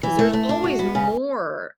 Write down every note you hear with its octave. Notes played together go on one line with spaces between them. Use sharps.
E3
A3
A3
D4
F#4
B3
C#3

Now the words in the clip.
Cause there's always more.